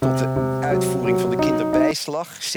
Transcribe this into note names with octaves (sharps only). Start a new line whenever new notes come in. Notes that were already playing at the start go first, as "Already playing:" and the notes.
C3
C3
F#3
F#3
D#4
D#4